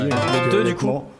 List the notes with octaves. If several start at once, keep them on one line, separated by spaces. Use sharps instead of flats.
B2
D4
E3
F4
F3